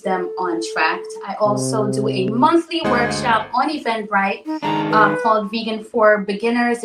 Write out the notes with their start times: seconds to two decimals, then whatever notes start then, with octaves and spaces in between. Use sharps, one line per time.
0.03 A4
1.46 C3
2.84 G1 D2 G#3 C5 F#5
4.46 D#4
4.63 D#3 G#3 D4 A#5
4.90 B4